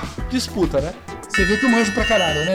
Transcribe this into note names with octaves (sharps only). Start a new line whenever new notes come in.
E6 F#6 A6 A#6 C#7 E7
E7
F7
F#7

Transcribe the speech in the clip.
disputa, né? Você viu que eu manjo pra caralho, né?